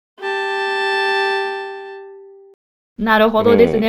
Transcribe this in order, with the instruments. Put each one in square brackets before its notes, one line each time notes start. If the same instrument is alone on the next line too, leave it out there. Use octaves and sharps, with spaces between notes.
[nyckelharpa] G4 A5